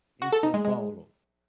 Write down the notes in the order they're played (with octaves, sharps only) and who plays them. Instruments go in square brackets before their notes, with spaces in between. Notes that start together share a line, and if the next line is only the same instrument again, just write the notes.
[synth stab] F#4
A4
D#4
G#3
G#3